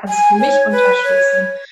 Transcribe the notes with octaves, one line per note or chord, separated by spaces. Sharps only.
G#5
C#5
B4
C#5